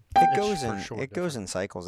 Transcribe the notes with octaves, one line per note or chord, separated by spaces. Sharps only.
G5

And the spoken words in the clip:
It goes in sure it goes in cycles.